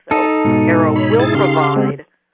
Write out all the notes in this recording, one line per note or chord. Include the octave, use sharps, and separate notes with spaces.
D#4 A4 A5
G#2 B2
C#5 B5
E4 G#4 A6
C#3 G4 F5 C6
G#3 C4